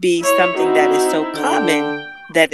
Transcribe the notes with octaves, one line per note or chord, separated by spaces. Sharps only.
E4 C#5
C4 D#4 E4 F#4
D3 G5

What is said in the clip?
be something that is so common that